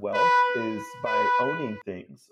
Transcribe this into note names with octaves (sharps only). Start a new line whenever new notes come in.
B4
B4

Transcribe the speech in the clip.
wealth is by owning things,